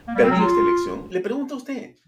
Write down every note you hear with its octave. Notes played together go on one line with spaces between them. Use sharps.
A#3
G3
C4
F#3
F4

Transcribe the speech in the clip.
perdido esta elección, le pregunto a usted,